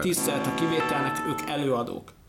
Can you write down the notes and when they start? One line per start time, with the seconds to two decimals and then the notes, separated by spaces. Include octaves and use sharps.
0.16 A1 B2
0.80 D#2 A4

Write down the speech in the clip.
tisztelt a kivételnek, ők előadók.